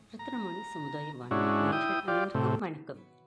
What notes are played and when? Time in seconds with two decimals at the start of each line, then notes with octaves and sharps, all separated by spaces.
0.19 A#5
1.31 G#2 C#4 D4 E4 F#4
1.72 E4 G5 D#6
2.08 F4 G4 D5
2.34 A2 C3